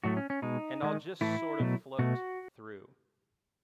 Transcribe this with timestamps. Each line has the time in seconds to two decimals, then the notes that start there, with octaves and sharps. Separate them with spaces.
0.04 A2 F#3 A3 F#4
0.17 C#4
0.30 C#4
0.42 B2 G#3 D#4
0.83 D#3 G#3
1.21 A2 E3 A3 E4
1.60 B2 F#3 A3
1.99 B2 A3 F#4